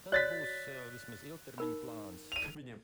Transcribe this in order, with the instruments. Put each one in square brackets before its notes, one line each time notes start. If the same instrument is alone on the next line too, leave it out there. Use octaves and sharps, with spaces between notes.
[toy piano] F#4 C#5 D5 [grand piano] F#6 A6 B6
[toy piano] D#4 A#4 B5
[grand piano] D#7 F7